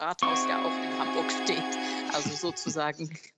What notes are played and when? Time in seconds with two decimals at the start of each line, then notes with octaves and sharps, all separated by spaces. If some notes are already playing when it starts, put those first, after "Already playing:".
0.23 C4 D#4 F4 F#4 G#4 C#6 G#6